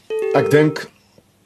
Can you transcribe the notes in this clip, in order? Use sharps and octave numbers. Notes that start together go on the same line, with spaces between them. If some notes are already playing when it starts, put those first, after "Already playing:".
A4
G4
A#4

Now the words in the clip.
ek dink